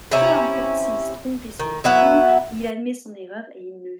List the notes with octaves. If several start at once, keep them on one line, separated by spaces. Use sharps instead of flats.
C3 C#4 E4 A#5
D#3
F#3 B3 E4 E5